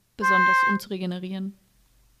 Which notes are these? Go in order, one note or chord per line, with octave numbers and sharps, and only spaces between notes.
C5